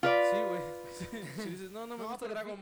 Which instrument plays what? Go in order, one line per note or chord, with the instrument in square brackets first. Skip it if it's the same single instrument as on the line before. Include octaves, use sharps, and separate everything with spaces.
[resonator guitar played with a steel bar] F4 B4 D5